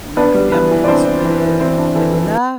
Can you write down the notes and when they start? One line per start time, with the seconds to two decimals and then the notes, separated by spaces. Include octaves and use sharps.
0.17 B3 D4 B4
0.34 G3
0.52 E3 B3 B4
0.71 E3
0.84 D5
0.88 C4 D4 C5
1.06 E3
1.25 E3
1.41 E3
1.60 E3 C4 C5
1.78 D4
1.95 E3 A4
2.13 E3